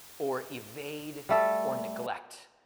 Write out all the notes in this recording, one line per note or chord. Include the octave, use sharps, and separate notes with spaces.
G3 A3 A4